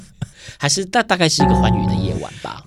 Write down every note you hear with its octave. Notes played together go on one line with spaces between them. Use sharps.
C2 F3 F#3 G#5 A5
A1 F#2